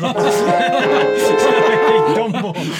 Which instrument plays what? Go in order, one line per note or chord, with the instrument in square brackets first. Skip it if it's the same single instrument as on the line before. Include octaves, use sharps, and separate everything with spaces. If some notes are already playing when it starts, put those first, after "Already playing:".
[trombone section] G2 F3 [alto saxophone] G3 [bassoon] G#3
[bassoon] F4 [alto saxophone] C5
[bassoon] G#2 [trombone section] D3 G3 C#4
[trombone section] F4 F#4 A4
[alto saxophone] D#3